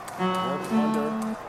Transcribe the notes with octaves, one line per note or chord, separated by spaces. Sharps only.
F#3
A3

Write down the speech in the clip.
worked under